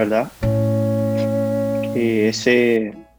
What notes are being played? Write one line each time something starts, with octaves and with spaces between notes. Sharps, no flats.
A2 C#4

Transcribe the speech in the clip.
¿verdad? que ese